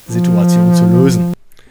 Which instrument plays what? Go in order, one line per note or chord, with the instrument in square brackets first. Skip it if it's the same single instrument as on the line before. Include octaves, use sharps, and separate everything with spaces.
[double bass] F3